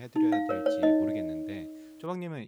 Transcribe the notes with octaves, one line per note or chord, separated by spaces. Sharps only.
D#4
F5
A#4 C#5
C#5
D#4 D#5